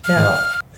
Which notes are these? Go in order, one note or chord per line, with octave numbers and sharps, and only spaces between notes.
F6